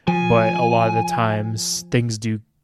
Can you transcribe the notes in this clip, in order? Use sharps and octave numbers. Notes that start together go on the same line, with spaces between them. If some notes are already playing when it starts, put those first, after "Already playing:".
F3 G#5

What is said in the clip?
But a lot of the times, things do